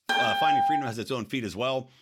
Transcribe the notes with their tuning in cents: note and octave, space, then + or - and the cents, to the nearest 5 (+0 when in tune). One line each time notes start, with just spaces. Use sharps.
G5 +25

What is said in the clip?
Uh, Finding Freedom has its own feed as well.